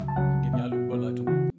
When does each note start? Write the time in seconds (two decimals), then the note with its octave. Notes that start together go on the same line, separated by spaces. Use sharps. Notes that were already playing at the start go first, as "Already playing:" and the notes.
Already playing: C#2 C#3 F#3 E5
0.08 A5
0.16 C#2 C#3 F#3 F#5
0.53 B2 B3 E5
0.72 F#4
0.89 B2 B3
1.27 C#3 E3 F#4